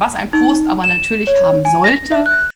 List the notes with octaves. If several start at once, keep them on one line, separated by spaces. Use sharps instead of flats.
D#4
E7
C#5
G#5
A#6
E5
F#6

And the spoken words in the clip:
Was ein Post aber natürlich haben sollte,